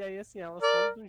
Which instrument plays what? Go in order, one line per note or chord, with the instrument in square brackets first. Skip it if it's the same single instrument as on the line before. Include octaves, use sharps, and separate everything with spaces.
[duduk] A#4 [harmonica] D5